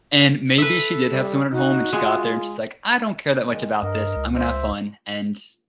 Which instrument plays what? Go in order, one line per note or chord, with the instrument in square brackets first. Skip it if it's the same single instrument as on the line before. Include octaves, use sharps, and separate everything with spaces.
[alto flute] A4 [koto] B4 E5
[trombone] G3
[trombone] D#4 [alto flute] F#4
[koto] G#3 [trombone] F4
[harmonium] D#3 G#3
[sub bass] G2 [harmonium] A#4 D#5
[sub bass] C#2
[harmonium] C5 E5